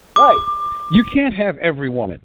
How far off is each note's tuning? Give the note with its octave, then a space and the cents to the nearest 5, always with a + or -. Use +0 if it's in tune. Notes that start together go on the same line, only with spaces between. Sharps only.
D6 +20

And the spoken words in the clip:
right. You can't have every woman.